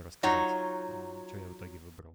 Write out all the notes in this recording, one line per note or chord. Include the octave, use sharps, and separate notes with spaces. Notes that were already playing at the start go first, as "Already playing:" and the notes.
F#3 D#4 F4 C#5 F#5